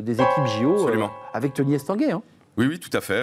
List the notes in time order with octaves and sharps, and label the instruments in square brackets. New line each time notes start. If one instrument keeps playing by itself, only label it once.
[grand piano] C5 C#5 G5 G#5 B5 C#6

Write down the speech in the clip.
des équipes JO, euh, avec Tony Estanguet. Oui, oui, tout à fait.